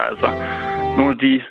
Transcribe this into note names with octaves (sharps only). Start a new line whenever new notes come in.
F2 C3 E3 A3 G4
G4
E2 C3 D#3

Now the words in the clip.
Altså, nogle af de,